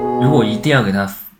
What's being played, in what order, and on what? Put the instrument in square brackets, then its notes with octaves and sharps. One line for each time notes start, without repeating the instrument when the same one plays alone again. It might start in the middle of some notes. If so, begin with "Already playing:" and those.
Already playing: [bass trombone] B2 [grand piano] G#4